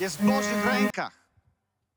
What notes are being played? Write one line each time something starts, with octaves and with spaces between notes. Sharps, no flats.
G#3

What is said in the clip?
jest w Bożych rękach.